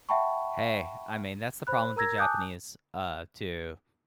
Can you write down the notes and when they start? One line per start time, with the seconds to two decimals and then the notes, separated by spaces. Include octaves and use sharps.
0.09 E5 F#5 G5 A5 B5 C#6
1.67 C5 B5 F#6
1.96 A#4 A#5 E6 G#6 A#6
2.18 G#5 A5 D6 D#6 F#6 G6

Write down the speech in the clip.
Hey, I mean that's the problem with the Japanese uh to